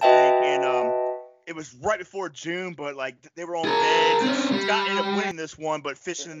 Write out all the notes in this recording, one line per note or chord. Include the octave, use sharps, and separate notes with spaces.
F#4 B4 D#5 E5 G5 A5
G#4 A#4
C4 C#4
G3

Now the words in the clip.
think, and um, it was right before June. But like they were on beds, and Scott ended up winning this one, but fishing